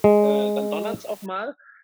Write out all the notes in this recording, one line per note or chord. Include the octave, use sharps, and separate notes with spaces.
G#3